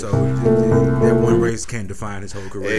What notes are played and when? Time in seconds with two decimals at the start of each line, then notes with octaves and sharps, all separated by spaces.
0.13 C2
0.42 A#2 A3
0.71 C2
1.01 A#2 A3
1.30 F3